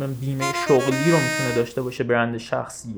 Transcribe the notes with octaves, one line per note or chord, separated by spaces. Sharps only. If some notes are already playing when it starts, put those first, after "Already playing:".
F4
F4
D#4
C#4
D#4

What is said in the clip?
بیمه شغلی رو می‌تونه داشته باشه برند شخصی.